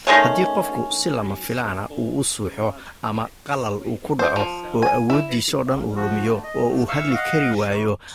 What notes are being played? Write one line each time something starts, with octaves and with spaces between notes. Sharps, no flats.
D#3 G#3 A3 C#4
C5
F3
G#5
E4
F3 F#4
D3 A3
D#5
C3 A3
E5 F5 C#6 E6
D#5 F5 F#5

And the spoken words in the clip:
haddii qofku si lama filaana uu u suuxo ama qalal uu ku dhaco oo awooddiisoo dhan uu lumiyo oo uu hadli kari waayo